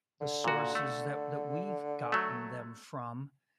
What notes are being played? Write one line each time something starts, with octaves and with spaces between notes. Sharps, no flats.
D3
A#2 F#4
A3
F#3 A3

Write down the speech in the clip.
the sources that that we've gotten them from